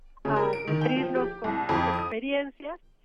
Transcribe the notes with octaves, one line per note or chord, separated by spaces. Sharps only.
C#3
A#4
D7
D#3
G5
F3
G4
C2
F2
D#6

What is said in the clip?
a nutrirnos con sus experiencias